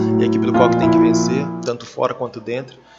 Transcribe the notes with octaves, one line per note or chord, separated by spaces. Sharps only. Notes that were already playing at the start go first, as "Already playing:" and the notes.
Already playing: A2 F#3
A#2 F3 F4
E4